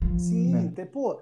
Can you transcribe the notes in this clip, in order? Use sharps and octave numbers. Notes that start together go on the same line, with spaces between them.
F3